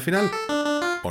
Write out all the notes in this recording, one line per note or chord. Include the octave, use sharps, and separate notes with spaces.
G4
A4
D4
D4
F4